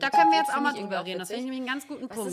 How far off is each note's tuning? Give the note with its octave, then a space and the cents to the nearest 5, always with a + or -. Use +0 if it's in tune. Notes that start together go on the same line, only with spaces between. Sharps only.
G#5 +5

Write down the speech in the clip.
Da können wir jetzt auch mal drüber reden. Das finde ich nämlich einen ganz guten Was Punkt.